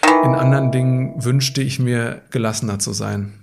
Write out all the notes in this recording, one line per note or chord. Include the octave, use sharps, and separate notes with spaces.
D#3 E3